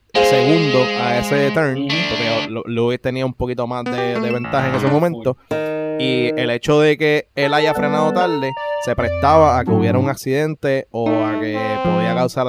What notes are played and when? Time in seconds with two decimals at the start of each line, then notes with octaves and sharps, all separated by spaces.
0.15 G#3 G#4 C5 F5
1.90 A3 D4
3.86 B3
3.98 G4
4.15 A3
4.31 E7
4.44 A1
4.59 A1
4.74 G#2
4.87 D4
5.51 D#3
7.42 A4
7.75 G3 B3 B4
8.21 A#5
8.57 D5
9.00 F2 D5
9.67 G#2 F#3 D4
11.06 A3 D#4
11.55 C4
11.85 F3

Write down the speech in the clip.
segundo a ese turn, porque Lu- Lewis tenía un poquito más de, de ventaja en ese momento. Y el hecho de que él haya frenado tarde se prestaba a que hubiera un accidente o a que podía causar